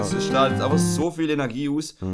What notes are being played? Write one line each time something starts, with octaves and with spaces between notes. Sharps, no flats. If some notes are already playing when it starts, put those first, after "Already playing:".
Already playing: D#3
G3
C4
G#2
F3